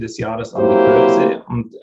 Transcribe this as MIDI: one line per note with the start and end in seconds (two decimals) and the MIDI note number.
0.57 1.32 54
0.57 1.32 58
0.57 1.32 60
0.57 1.32 64
0.57 1.32 67
0.57 1.32 72